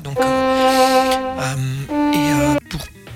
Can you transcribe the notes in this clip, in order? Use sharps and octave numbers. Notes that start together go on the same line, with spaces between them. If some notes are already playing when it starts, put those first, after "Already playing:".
C4
D4